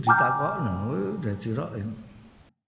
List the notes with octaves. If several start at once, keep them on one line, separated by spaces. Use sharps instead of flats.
G5 G#5 A#5 D6 F6 G6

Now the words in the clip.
ditakokno dadi rok